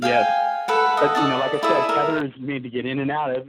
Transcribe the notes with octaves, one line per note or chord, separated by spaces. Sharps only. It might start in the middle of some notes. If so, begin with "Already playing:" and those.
F5 G5 G#5
A4 B4 F#5
D#5 E5
A4 D5 D#5 A5
E4 G#4 A4 E5
A#4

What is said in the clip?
Yes, but you know, like I said, Tether is made to get in and out of,